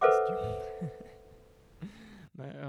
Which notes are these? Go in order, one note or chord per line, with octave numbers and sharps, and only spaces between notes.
A4 B4 C5 E5 F#5 D6